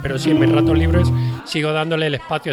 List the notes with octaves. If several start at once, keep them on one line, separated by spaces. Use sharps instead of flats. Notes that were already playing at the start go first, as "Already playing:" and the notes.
Already playing: C#3
E3
D#4
B2 E4
E2
B2